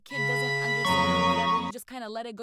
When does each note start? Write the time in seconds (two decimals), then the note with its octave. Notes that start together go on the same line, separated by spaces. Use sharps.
0.13 C#3 B5
0.85 F2 F#3 A#5 C#6 D#6